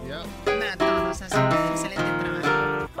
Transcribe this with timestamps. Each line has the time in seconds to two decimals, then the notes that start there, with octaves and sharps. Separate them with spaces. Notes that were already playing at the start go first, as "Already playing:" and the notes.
0.46 G#4 B4 C#5 G5
0.80 F#3 E4 G4
1.31 C3 G#3 G5
1.51 E3 D#4
1.96 A#2 D#3 F3
2.43 D3 F3 G3 A#4